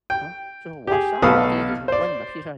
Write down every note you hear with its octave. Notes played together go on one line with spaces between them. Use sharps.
G5
G4 G#4
B1 A3 A4 B4 F5 D#6
C5 D5